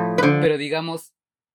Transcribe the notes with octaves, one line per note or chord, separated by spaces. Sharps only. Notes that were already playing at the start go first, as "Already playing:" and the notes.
Already playing: A2 F3
B4
D3 C5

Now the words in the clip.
pero digamos,